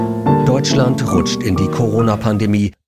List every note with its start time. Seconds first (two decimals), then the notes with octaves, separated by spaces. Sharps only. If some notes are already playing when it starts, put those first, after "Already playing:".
Already playing: A2 F3 A#3 A5
0.26 D3 G3 A#3 A5
0.70 C#3 E3 A3
1.08 D6
1.13 B2 G3 A#3 C#6
1.56 D#3 F#3 A#3 D6
1.99 A2 D#6